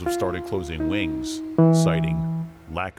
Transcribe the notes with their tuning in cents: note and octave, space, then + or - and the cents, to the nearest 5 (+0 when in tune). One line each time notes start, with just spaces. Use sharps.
F4 -10
D#4 +30
E3 -15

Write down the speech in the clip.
have started closing wings, citing lack